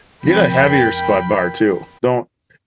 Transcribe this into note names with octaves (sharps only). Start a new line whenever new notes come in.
F2 C3 A#4 G5 B5